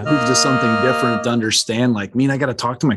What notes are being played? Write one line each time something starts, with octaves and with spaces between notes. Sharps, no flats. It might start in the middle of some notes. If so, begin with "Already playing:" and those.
A#3 D#5 F6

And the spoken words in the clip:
to move to something different to understand like mean i got to talk to my